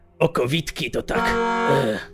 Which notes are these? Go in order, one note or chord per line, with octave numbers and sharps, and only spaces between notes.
F#3 A#3 A#4